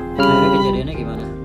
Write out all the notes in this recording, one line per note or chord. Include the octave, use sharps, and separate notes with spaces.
C#3 G3 B5 F6